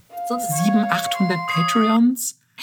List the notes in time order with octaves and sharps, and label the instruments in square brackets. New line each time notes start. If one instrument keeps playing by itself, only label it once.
[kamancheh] F5
[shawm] C#5
C6
[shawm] C#5 [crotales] D#6 C7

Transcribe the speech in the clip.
So ein, 700, 800 Patreons.